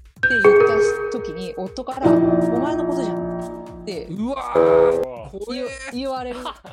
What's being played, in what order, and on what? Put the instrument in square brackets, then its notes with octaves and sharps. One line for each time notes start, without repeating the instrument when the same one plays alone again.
[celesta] G6
G#4
A#4
[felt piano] A#1 D#4 E4 D5
[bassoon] E2